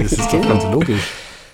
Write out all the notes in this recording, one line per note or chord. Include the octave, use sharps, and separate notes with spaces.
A3 A#3
A3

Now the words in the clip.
Das ist doch Genau. ganz logisch.